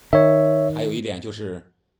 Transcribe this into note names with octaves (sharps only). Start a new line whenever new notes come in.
D#3 C#5 E5